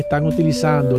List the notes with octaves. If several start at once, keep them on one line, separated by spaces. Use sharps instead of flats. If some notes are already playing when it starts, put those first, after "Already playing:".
Already playing: D5
B3
B4